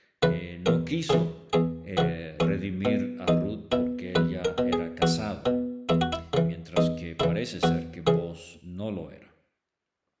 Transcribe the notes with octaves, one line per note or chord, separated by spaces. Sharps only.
C#3 E3 B4
E2 A#4
C#3 E3 G#4
E2 G#4
C#3 E3 F#4
E2 C#4
B2
E2 D#4
B2 E4
E2 B4
A#4
B2
G#4
E2 F#4
B2
E2 E4
F#4
E4
C#3 E3
E2 D#4
C#3 E3 E4
E2 F#4
C#3 E3 G#4